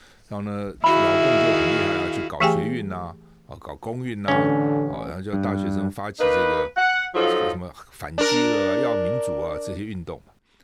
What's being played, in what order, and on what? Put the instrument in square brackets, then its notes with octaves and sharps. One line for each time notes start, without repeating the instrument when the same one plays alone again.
[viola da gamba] D#3 F#4 G#4 [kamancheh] E4 F5 [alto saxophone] E5 [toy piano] B5
[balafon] E3 A3 G4 G#4 G5 G#5
[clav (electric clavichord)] A1 C#4 [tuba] D3
[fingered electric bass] G2
[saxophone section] A#3 D#4 B4
F#5
F3 F#3 D#4 F4 A4
[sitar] D4 A#4